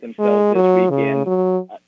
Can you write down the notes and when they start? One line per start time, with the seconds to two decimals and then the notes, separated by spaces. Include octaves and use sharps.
0.19 G#3
0.55 F#3
0.90 C#3
1.26 F#3